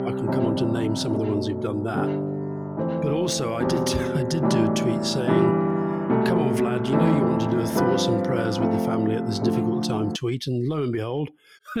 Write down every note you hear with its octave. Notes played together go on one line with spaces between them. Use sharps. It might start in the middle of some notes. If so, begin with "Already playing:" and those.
Already playing: C2 C3 G3
G1 F2 C3 G3
B1 B2 A3
G1 G2 D3
F2 E3 A3 C4
E2 B2 G3 C4
B1 A2 E3 G3 D4
G1 G2 E3 G3
C2 B2 A3
G1 F2 E3 A3
G2 F3 C4 G4 B4
C2 C3 F3 A3
D2 D3 F3 A3